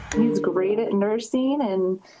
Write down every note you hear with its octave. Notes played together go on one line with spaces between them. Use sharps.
D#3 D4 A#4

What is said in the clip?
He's great at nursing and